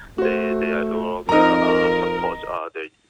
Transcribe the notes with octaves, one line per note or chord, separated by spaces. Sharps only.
A3 F#4 C5
F2 C4 D#4 A#4 D#5 A#5